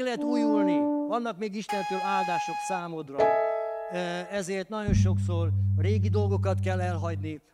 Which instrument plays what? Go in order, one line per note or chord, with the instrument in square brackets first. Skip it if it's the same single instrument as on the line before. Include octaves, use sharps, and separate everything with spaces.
[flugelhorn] D4
[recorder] G#5
[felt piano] A4 D#5 E5 G#5
[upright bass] G2 G3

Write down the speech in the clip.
lehet újulni, vannak még Istentől áldások számodra. Ezért nagyon sokszor régi dolgokat kell elhagyni,